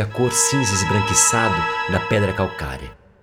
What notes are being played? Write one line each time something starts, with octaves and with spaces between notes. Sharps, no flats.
A#4 A5 B5 E6 G#6